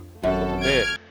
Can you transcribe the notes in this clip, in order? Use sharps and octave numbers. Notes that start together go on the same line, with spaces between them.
G#1 F#2 A4
F6 G#6 D7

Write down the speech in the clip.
いうことで、